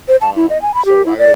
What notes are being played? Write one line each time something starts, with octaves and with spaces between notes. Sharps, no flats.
C5
A5
E4
D#5
G#5
B5
G4
E4
D5